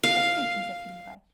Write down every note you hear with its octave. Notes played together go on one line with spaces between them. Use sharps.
F5